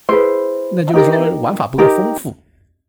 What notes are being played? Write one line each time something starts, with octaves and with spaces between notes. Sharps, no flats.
E4 G#4 B4 C5
D#4 G4 A#4
D#4 G4 A#4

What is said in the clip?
那就是说玩法不够丰富。